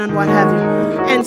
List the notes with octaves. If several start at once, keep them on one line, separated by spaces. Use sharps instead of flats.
D#3
G#3 F#4 A#4 C#5
G#3
D#4 A#4
A#3
F#4 A#4 C#5